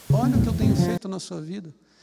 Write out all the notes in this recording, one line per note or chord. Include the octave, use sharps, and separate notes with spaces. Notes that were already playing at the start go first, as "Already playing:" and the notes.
C#3
B3
C2 F#2 A2
E2
F#2 A2 C3
C#3 F3